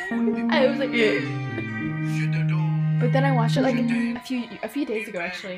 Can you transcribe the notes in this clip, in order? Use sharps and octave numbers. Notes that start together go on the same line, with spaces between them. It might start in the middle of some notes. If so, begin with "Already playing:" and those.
A#3
A#3
D3
C3
A2
D#3
C4
A#3